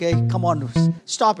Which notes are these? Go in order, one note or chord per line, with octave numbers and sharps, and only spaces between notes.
A#2
E3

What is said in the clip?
Hey, come on, stop